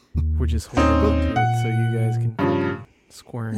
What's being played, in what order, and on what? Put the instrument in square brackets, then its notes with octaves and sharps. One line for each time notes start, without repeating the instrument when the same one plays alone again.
[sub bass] D#2
[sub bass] D#2 [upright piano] C4 C#4 D#4
[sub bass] A#2 [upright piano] F#5
[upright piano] G2 C#3 F3